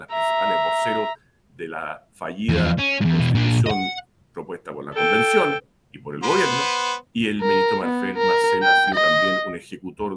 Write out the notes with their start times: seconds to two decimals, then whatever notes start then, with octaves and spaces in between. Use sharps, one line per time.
0.11 E5 A#5
2.49 E2 F3
2.79 C#4
3.01 E2 G#2
3.19 B2 E3
3.35 A#2 D4
3.66 D#5 F#5
4.93 A4 G5
6.23 B3 B4 C5
7.41 A#4
7.84 B3
8.17 A#4
8.62 G5
8.94 D#5